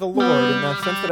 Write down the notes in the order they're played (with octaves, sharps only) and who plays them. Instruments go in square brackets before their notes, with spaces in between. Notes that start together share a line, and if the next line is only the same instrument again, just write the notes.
[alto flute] C4
[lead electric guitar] G3 [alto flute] B3
[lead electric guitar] G3